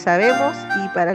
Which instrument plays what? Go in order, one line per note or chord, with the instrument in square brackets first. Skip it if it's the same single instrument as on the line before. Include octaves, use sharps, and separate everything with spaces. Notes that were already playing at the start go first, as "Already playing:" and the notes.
Already playing: [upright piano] D3 F3
[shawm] G5
[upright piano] A#2 G3 D4 F4 [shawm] F5
[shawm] G5